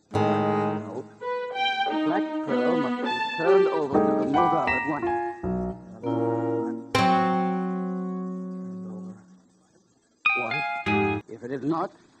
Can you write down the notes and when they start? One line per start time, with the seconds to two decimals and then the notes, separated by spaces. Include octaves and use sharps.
0.14 A2 D#3 G#3
1.21 B4
1.55 G5
1.90 D#4
2.48 B3
3.06 A5
3.45 G4
3.92 G3 A3 D#4 G4 G#4
4.34 F#5 G5 B5 D6
4.67 A#5 A#6 B6 E7
5.02 F4 G#5
5.43 B1
6.04 A#2 A#3 C#4 E4 A#4
6.95 F#3 C4
10.26 G5 D#6
10.51 F5 G#5
10.86 F2 G#2 G4 G#4 G#5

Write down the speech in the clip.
write this note. The Black Pearl must be turned over to the Mogul at once. The Black Pearl turned over once. If it is not,